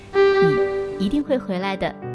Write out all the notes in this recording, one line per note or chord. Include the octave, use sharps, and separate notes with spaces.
G4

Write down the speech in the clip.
你一定会回来的。